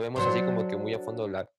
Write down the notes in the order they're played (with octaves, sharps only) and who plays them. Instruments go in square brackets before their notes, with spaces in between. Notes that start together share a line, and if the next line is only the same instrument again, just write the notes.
[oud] F#3 D4 C5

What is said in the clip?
vemos así como que muy a fondo la